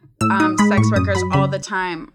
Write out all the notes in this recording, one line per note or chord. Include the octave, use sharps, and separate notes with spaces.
A2 E6
D#4 D#6
G#3 B5
A2 C#6
F#2 D#6
F#3 B5
C#3 B5